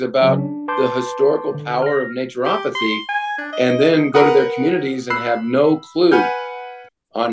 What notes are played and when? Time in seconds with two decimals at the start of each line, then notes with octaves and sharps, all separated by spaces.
0.21 C#3 F#3 C#4
0.38 D4
0.68 B4 A5 C6 D6 G6
1.54 D3
1.82 F6 A#6
2.46 G4
2.75 C6
3.09 G#5
3.38 D4
3.53 D#5
4.14 A#4 B4 F#5 D#6
5.10 B5 E6 F#6 C7
6.12 B4 F#5 G#5 F6 G6